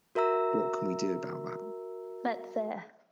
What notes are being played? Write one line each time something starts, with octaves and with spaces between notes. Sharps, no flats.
F#4 A#4 E5 A#5 E6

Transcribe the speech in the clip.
what can we do about that? That's a